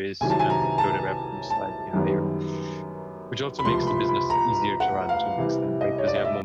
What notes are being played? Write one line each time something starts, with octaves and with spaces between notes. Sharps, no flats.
C2 C3 D#3 F#3 G#5
A5
G#5
A#5
A5
A5
F#2 D#3 G3 B3
B5
C#2 C3 F3 C6
B5
B5
A#5
F#5
F5
C3 E3 G3
D#5
C#5
D5
D#5
E5